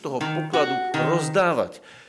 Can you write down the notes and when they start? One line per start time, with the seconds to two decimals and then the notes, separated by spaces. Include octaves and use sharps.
0.21 D#3
0.53 F#4
0.94 D#3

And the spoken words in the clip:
z toho pokladu rozdávať.